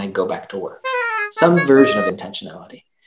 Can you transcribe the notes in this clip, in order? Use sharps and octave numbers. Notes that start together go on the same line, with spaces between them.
C5
B4
A#4
A4
G#4
A4
C#5
D#5